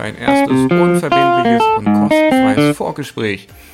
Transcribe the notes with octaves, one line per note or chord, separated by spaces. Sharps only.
C#4
C3
F3
F4
A#3
A4
G#2
D#4
C4
D3